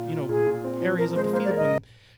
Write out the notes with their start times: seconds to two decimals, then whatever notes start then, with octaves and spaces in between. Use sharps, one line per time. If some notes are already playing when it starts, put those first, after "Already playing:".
Already playing: A#2 F4
0.12 A#2
0.29 A#2 G#4
0.47 A#2
0.64 C4
0.81 F3
0.98 F3 A#4
1.15 G#3 C5
1.33 A#3 C5
1.45 D5
1.51 A#4
1.57 D#5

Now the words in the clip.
you know, areas of the field when,